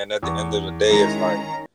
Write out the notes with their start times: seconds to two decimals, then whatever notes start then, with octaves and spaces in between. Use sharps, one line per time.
0.23 E2 C#6
0.90 D#3 G#3 C#4 E4 A#5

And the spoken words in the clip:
and at the end of the day, it's like,